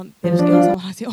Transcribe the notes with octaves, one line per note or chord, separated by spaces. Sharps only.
F3
D4
F4